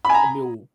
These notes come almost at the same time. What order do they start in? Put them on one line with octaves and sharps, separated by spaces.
B5 G#5 A#5